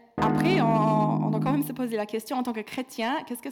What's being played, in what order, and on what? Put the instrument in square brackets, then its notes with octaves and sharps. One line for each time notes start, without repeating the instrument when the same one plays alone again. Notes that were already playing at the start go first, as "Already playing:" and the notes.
[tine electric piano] D#3 G#3 B3 D4 F4